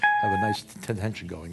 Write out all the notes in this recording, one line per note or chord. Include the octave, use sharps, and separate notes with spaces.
G#5